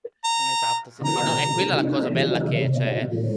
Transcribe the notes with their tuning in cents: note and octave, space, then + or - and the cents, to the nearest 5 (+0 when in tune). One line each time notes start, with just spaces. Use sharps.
A#5 -20
A#5 -20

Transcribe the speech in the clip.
Esatto, sì, sì, no, è quella la cosa bella che cioè,